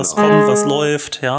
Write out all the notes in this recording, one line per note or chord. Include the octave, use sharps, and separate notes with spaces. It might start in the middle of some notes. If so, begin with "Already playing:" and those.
G#3